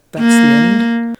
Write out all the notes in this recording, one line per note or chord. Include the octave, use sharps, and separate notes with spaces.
A#3